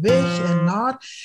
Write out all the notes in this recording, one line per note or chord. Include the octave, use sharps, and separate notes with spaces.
F3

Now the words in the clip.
weg en naar.